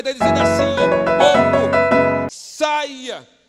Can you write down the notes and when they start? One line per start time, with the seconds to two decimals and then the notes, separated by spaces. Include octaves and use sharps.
0.20 F#1 F#2 E3 E5 G#5
0.40 B4 E5
0.59 C#5
0.77 F#1 F#2 E3 B4
0.92 C#5
1.06 B4 E5
1.20 C#5 F#5
1.34 F#2 C#3 G#3 B3 B4 E5
1.53 C#5
1.73 B4 E5
1.91 F#2 C#3 G#3 B3 B4 E5